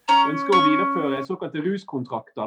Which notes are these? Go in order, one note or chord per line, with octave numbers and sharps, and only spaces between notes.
C#4 A#5
C#4 C#6